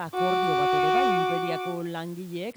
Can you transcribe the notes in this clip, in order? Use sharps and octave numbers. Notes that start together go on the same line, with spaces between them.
F#4 D6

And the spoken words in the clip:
akordio bat ere bai, Iberiako langileek